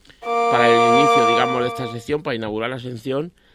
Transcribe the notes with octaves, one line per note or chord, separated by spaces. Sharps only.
A#3 D6